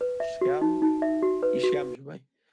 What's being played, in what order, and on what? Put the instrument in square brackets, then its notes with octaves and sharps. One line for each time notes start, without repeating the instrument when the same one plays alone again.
[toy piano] B4
E5
F#4
D#4
D#4
E5
F#4
B4
F#4